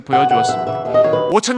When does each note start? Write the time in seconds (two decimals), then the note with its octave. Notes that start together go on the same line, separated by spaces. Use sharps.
0.13 F#2 F#5
0.30 C#3 E3 F#5
0.48 F#2 E5
0.67 C#3 E3 E5
0.85 D#2 E5
0.94 D#5
1.04 D#3 F#3 C#5
1.13 B4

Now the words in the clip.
보여주었습니다. 5천